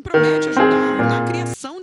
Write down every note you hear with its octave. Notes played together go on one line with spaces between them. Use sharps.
D#3
C4 G#4
A#2